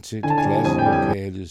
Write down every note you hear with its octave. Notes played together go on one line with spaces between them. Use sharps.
D3 G#5
A5
G#5
G3
F2 G#5
G5
G3
G#5